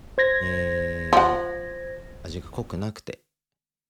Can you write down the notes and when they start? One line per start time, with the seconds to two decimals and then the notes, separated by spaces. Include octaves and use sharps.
0.18 C5 G#6 A#6
1.13 F3 F#5